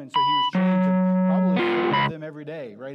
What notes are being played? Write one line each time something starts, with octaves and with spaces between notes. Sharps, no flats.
B5
F#3
B3 F4
C#2 B5